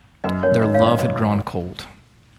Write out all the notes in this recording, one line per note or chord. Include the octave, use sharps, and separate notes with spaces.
F#2 B4 D#5
F#2 A#4 C#5
D#3 B4 D#5
C#5 F5
G#1
B4 D#5
F#2 B4 D#5